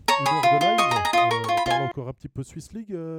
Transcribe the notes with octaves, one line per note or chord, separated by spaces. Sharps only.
C#5 A#5
G#4 B5
F4
F4
D#5 C#6
A#5
G#4
A#5
F4 D#5
A#4 C#6
C#6
F4
B5
F4 G#5